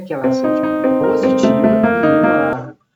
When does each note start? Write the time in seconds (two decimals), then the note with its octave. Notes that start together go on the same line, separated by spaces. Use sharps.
0.24 C4
0.44 D#4
0.63 D#4
0.84 C4
1.03 A#4
1.23 C4
1.43 A3
1.64 A3
1.83 A#3
2.03 D#4
2.23 A#3